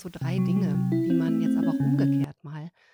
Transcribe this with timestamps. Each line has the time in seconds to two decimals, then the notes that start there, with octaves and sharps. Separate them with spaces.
0.21 C3
0.38 F#3
0.56 F#3
0.74 C3
0.92 E4
1.10 C4
1.28 A3
1.46 C4
1.63 C#4
1.80 C#3
1.98 C#4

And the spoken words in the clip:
so drei Dinge, die man jetzt aber auch umgekehrt mal